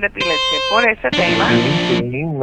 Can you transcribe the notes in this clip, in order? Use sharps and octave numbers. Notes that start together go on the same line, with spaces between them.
C5
F3 D4